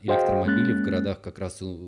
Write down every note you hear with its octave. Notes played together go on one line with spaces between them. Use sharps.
F#4 G#4 C5 D#5 F5 G5
G#3 A#3 C#4 F#6 A6